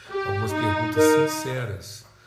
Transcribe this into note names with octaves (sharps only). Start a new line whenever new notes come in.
G4
D#4
D#4 A#4